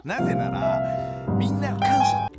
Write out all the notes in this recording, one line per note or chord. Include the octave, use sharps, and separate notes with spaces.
C2 A#2 F3 F5
E5
F5
G#1 G#2 G3
G5
G#5